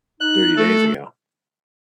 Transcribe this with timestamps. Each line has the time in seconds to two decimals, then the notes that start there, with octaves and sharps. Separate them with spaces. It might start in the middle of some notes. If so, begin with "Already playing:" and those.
0.20 D#4 F#6
0.56 A3 A4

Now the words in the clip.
thirty days ago.